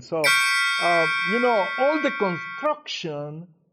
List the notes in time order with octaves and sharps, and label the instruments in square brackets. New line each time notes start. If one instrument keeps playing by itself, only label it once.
[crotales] C#6 F6 G6 B6 C#7 D7